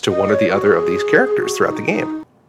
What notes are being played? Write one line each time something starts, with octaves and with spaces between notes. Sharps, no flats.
D#5
C#5
F#4
G#4
F#4
D#4
D#4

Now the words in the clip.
to one or the other of these characters throughout the game?